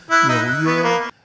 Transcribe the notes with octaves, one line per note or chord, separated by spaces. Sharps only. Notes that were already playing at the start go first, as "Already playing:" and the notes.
E4 F#6
D#4 E6
F#6
B3 C#6
A#3 B5